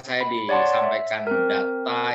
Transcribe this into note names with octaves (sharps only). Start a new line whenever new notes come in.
B5
C#5 D5 F#5 A5 C6
E5
C4 A#4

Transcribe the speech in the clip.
saya disampaikan data